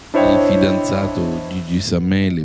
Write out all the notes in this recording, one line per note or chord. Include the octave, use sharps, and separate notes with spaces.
D4 E4 C5 C#5 D#5 G5